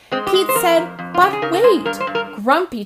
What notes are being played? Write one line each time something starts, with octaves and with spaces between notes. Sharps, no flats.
G#3 C4
G4
G#3
C5
F2 A#4
F2
F2
F4
C#3 G4
G#4
C#3 A#4
A#4
G#3 C5
G2 A#4
C5
G2
A#4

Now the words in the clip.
Pete said, But wait, Grumpy